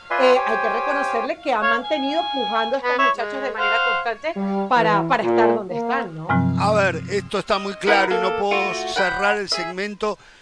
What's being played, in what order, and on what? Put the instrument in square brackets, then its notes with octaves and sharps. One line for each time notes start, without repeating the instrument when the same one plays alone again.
[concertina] F4 B4 D5 E5 G#5 C6
G4 C5 C#5 G5 G#5
[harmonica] C#5 F5
G#5
B3 B4 B5
E4 C#5 E5
G#3
C5 F5 F#5
[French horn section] G3
E3
A#2
A#3
[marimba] G2 C3 F3 F#3 C4
[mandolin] D#5
B3 E4 A#4 F#5
A#3 A4
A3 F4 F#4
F#5 G5 B5
G#4 E5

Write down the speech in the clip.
eh, hay que reconocerle que ha mantenido pujando a estos muchachos de manera constante para, para estar donde están, ¿no? A ver, esto está muy claro y no puedo cerrar el segmento